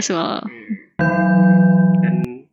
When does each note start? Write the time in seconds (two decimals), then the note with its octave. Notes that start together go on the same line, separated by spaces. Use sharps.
0.99 E3 F#3 G6